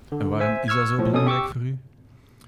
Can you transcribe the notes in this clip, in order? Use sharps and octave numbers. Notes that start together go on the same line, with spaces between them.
D3
C5 E5 G#5
C#6 E6 F6 G#6
A2 F3
B2 C#4 A4 D#6
G4 C#6 D6 E6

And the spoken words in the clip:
En waarom is dat zo belangrijk voor u?